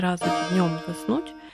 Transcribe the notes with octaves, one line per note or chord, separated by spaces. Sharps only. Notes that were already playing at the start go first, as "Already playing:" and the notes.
A#3 D#4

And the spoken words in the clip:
раза днем заснуть